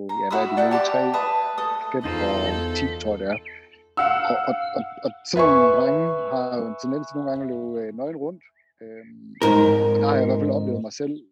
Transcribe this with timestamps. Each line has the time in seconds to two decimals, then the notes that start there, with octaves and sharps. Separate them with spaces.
0.09 A#5
0.30 F#4 E5 B5 D#6
0.57 D5 F#5 G5 A5
0.71 G4 A5 C6 D6
1.13 B4 E5 A5 D#6
1.58 A4 D#6
2.04 E2 D#4 F4 A4 C5
3.97 F5 F#5 E6
5.36 B4 E5 G#5 C#6
9.42 F2 G#2 A#4